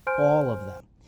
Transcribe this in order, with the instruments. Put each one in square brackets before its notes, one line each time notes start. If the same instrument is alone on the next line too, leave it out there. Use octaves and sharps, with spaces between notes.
[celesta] C5 G#5 C6 F6 G6 D7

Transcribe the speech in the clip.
All of them.